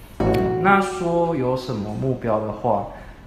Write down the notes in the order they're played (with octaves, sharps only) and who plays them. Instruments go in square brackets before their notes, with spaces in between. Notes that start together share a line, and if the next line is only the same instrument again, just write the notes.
[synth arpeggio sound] A1 [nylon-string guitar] F#4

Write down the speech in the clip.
嗯，那说有什么目标的话，